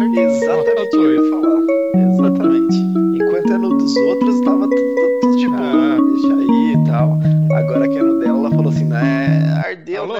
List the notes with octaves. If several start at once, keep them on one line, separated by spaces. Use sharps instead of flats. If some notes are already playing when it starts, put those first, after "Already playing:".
Already playing: A#3
C#5
A#4
A#4
D#4
D#4
E4
C#5
F#3
C#4
E4
F#3
E4
G#4
A#3
C#4
B4
B3
C#4
B4
B4
B3
B3
D#4
C#4
C#4
A#3
D#3
D#3
D#3
C#5
C#4
E4
A#3
D#3
D#3
C#4
D#3